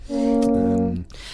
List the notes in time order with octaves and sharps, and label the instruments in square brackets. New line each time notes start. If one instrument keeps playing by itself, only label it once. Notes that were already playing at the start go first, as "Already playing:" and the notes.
[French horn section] A#3 C#4